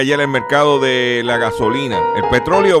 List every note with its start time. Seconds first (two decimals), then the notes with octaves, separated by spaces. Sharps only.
0.10 B5
0.22 A#5
0.35 B4 B5
0.71 A#4 A#5
1.27 A5
1.31 A#4 A#5
1.62 B4 B5
1.92 A#4 A#5
2.23 G#4 G#5
2.53 A4 A5